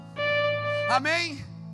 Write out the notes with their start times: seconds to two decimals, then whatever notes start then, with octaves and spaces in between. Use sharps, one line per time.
0.18 D5
0.64 D5